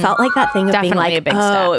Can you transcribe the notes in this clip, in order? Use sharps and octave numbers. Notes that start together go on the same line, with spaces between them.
D6
F6
C#6
F#6
G#5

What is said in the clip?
felt like that thing of being like, a big oh, step.